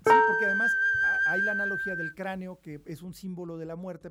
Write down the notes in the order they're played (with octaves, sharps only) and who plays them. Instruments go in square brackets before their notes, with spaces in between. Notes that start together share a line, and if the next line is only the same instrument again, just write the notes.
[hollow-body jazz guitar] A4 A#5 [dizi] G6